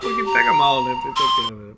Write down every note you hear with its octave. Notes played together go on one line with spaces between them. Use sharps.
G4
A#5
C6